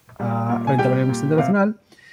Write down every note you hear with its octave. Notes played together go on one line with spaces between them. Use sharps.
G3
A#2
G#5
G3 G4 G5
A#2
C3 F5